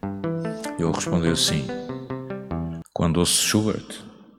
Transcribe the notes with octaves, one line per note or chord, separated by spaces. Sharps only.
G2
E3
A3
D4
G2
E3
C3
G3
B3
C3
C3
G3
E2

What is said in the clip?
Ele respondeu assim: Quando ouço Schubert,